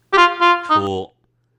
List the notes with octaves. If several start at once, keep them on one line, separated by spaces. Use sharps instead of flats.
G4
F4
F4
D#4